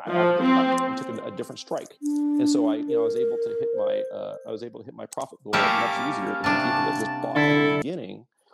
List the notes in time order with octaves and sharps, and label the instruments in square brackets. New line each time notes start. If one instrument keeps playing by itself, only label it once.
[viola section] F3
C4
[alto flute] D4
A#4
C5
[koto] G3 E5 A5 [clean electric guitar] A#3 C#4 A#4 [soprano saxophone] D6
[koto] C3 D4 [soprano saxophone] A5
[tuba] D3 [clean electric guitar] E4 [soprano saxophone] A4